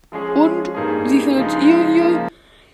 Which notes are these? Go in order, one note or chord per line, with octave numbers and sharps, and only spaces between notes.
F3 G#3 C#4 G#4
G2 G3 A#3 D#4 G#4
C#3 F3 G#3 D#4
C#3 F3 A#3